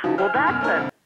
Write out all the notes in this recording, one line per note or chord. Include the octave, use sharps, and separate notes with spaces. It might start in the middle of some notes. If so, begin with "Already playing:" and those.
C#3 E3 F3 D#4 F#4 A5
C5 E5 G#5 F6
A2 D#3
F#2 B2
A3 C#4 A#4
C2 F2 D3